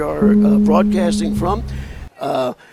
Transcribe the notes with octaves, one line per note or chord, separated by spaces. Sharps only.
G#3
C2